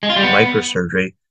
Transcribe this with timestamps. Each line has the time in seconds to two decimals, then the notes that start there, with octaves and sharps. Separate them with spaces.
0.03 G#3
0.10 F4
0.16 G3
0.23 B3